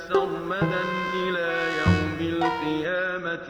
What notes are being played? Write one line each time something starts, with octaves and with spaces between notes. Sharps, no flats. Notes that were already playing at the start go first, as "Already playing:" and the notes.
G4
E3 C5
F#4
F#2 F3
A#4 F#5 B5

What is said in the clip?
سَرْمَدًا إِلَىٰ يَوْمِ الْقِيَامَةِ